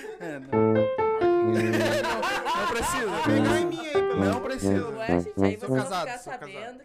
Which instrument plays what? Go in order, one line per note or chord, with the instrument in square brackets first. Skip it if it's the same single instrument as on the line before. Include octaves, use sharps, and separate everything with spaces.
[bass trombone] A2 [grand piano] A4
[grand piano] C5
A4
F4
[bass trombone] A2
[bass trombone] A2 [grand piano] D4
[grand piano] F4
G4
[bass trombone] G2
G2
F2
G2
C3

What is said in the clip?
É, não. Ó, tomara que ninguém... Vai Não precisa. não pegar em precisa. mim aí, pelo Não precisa. Ué, gente, aí Sou vocês casado, vão ficar sabendo casado.